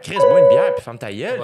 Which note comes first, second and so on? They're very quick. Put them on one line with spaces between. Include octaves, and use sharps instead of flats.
B5 C#5 B4